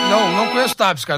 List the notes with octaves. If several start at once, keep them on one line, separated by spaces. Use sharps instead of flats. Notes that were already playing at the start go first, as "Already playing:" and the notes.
Already playing: B3 E4 G#4 F#6
E6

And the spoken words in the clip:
Não, não conheço Taps, cara.